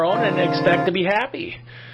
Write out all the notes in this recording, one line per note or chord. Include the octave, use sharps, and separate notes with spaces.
D#2 C#3 F3 F4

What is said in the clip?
own, and expect expect to be happy.